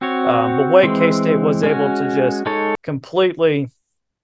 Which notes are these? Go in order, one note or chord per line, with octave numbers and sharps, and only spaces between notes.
C4 F#4 C#5
E3 G#3 C4
G#3 C#4 F#4
G#3 D#4 A4 C#5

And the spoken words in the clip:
um, the way K State was able to just completely